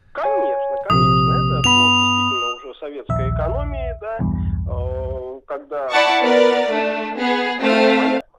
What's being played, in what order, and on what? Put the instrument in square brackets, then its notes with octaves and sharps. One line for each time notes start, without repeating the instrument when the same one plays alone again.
[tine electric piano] C#5 G#5
[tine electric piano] A#1 C3 [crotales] D#6
[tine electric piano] G2 B3 B5 [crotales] F7
[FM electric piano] A#1 D#2 E5
B1 E2 G2
[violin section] E4 D5 F#5 A5 C#6
B3 A#4 D5
A3 D4
B3 G#4
A3 C4 F5